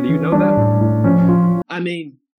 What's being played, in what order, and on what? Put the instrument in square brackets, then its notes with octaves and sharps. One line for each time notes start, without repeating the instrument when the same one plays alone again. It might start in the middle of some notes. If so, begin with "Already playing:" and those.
Already playing: [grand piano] C#4
[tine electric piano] E3
[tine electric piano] G3 [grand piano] D4
[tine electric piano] A2
A2
[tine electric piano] F3 [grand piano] C#4
[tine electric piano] F4